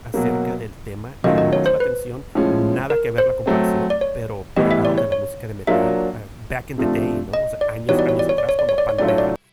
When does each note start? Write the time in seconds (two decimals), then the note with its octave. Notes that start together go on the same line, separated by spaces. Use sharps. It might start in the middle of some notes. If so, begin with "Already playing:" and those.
0.14 B2 F#3 A#3
1.24 D#3 F#3 A3 C#4 F4 D#5
1.38 D#5
1.53 C#5
1.66 C5
1.80 B4
2.35 A2 F3 G#3 C#4
2.90 A#4
3.18 C5
3.46 F#3 A3 C4
3.90 D5
4.01 C#5
4.57 A2 E3 G3 B3 D#5
4.71 E5
4.85 D5
4.98 C#5
5.12 C#5
5.67 F#3 A#3 D4 F4 E5
6.78 C3 F3 A3 D4
7.33 D#5
7.61 D5
7.89 E3 G3 B3 D#4 F#4 C#5
7.99 D5
8.09 C#5
8.19 D5
8.29 C#5
8.38 D5
8.49 C#5
8.59 D5
8.69 C#5
8.78 D5
8.89 C#5
8.99 A2 F#3 A3 D4 F4 D5
9.08 C#5
9.18 D5